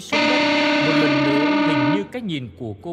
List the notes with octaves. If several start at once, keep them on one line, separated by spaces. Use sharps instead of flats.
D4 D#4